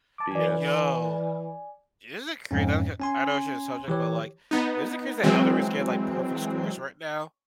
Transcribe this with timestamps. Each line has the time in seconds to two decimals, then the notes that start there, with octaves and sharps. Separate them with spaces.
0.18 A5 D6
0.31 E3 D5 G#5
2.51 F2 G#2 C#4
3.00 C#4 G#5 C6
3.88 E3 G4 C#5
4.51 B3 D#4
5.24 E3 F#3 G#3 C4